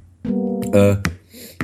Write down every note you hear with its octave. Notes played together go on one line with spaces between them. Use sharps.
G3 A#3 B3